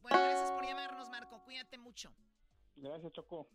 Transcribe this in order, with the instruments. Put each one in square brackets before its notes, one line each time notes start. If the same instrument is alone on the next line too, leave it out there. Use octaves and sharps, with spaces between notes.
[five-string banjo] C#4 F#4